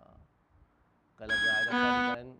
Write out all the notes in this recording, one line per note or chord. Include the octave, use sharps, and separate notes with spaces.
G#6
B3